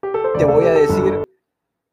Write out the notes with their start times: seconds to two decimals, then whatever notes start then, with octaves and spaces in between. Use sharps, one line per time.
0.03 G4
0.14 A4
0.24 C5
0.34 E1 D2 C3 D5
0.48 A4
0.62 G4
0.75 A4
0.89 G1 G2 G3 D4